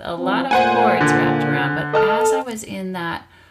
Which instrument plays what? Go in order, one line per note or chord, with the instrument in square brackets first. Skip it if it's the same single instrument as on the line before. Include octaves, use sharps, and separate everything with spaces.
[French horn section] E3 F3 C4
[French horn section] A#2 A3 [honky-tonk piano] C5 F#5 G#5
[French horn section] A#2 [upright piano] D3
[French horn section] A4 [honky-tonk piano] D#5 A5 F6